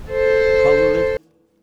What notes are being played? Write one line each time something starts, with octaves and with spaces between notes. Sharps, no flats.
A4 C5